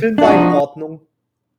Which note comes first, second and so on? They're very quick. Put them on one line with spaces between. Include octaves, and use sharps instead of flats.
D4 F#4 D#4 F3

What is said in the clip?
Film war in Ordnung.